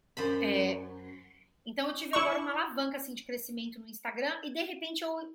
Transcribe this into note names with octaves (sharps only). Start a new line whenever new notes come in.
F#2 C5 B5
E4 C#6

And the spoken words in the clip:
É, então eu tive agora uma alavanca assim de crescimento no Instagram e de repente eu